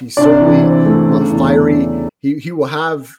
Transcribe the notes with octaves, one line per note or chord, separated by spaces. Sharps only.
C3 D4 D5
E3
C4
A3
C#3
E2